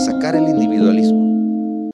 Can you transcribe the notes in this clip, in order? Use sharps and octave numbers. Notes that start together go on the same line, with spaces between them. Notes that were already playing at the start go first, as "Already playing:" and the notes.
Already playing: C4 D#4 F5
C4
D#4
A3
A3